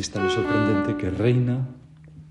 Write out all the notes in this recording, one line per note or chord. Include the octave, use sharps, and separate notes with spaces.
F#4
D4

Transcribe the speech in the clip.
está lo sorprendente, que reina